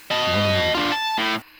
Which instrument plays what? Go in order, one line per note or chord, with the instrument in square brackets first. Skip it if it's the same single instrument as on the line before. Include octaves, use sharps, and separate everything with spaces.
[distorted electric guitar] D#5 A5
D4 F4
A5
A2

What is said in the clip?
மௌனமாக இருந்தான்